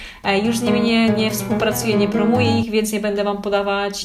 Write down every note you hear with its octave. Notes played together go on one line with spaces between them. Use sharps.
E2
B2 G3
E2 G#3
E2
B2 G#3
G3
B2 G#3
G3
E2 G#3
A#3
B2 B3
A#3
E3 G#3
E3 A#3
G#2 B3
C#4